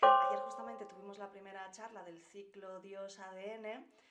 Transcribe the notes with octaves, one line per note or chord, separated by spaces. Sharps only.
A4 C5 C#5 G5 C6 D6